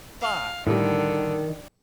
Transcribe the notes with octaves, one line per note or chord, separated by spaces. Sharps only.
F5
A2 D3 D#3 G3 E4